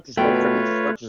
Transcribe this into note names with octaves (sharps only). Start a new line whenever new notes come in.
B2 A3 F4 B4 C#5 G5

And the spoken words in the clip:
ćeš Topčagića, šta ćeš